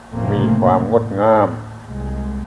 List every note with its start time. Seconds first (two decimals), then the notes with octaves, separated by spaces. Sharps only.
0.14 F1 A2 C#3 A3 A#3 C4
0.91 A2
1.88 C2 G#3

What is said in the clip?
มีความงดงาม